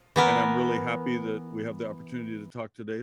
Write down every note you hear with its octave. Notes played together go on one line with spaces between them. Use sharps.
E3 B3 A#4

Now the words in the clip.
And I'm really happy that we have the opportunity to talk today.